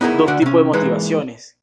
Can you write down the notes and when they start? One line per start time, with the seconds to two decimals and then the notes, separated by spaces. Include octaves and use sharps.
0.01 B3 D#4 E4 G#4 A#4
0.27 D3 D4 F#4 F#5
0.42 C3 C#4
0.73 E3 G#3 A#3 D#4 B4